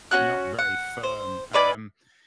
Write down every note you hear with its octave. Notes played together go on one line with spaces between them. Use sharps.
C#4 F#4 F#6
F#5
C5
D#4 B4 D5 G#5